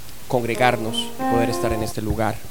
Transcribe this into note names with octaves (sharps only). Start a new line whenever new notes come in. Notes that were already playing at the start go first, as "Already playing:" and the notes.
G#3
A#3
C4
F4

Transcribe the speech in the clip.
congregarnos y poder estar en este lugar.